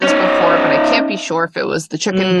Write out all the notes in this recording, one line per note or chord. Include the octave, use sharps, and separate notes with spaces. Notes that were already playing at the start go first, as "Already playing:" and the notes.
C#4 D#4